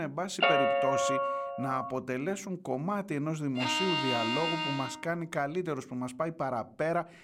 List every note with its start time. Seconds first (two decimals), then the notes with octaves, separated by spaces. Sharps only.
0.43 C#5 F5
3.56 D#4 F5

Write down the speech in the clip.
εν πάση περιπτώσει, να αποτελέσουν κομμάτι ενός δημοσίου διαλόγου που μας κάνει καλύτερος, που μας πάει παραπέρα,